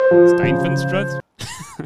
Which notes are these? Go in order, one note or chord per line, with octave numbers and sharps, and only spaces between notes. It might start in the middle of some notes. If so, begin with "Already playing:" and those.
Already playing: C5
F3
C#3